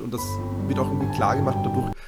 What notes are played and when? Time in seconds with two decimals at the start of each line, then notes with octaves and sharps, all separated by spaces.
0.18 G1 B5
0.38 F2
0.59 G3
0.73 A5
0.80 D3
1.01 G#1 G#5
1.10 A5
1.18 F#2 G#5
1.28 G5
1.41 G3
1.56 G5
1.63 D#3